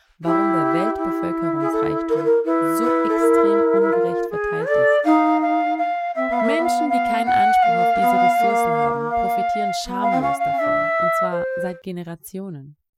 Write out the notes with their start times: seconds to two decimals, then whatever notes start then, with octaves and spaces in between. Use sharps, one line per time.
0.24 E4 G4
0.97 E4
1.60 G#4
1.71 A4
2.09 A#4
2.16 B4
2.24 A#4
2.45 E4 B4
2.82 B4
3.08 A4
3.19 A#4
3.82 E4
3.93 F4
4.31 G#4
4.67 A4 D5
5.04 D#4 F5
5.42 F5
5.78 F5
6.15 C4 E5
6.29 B3 F5
6.40 A#3 E5
6.56 B3
6.64 F5
6.89 F5
7.26 F#5
7.63 A#3 F5
7.94 A#3
8.00 B3
8.37 A#3
9.11 F5
9.84 B3
10.02 F5
10.10 C4
10.21 C#4 F5
10.39 F5
10.50 C#4
10.58 D4 E5
11.32 C5